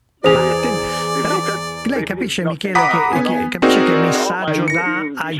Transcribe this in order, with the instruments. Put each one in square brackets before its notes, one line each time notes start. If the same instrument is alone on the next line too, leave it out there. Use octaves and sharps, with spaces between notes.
[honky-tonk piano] E2 G#4 [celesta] C5 D#6 F7 [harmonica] D5
[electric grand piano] F#5 A#5 B5 D6 D#6 B6
B3 G#5
C4 D#4 F#4 G#4 A#4 D5
D#3
A#6 C#7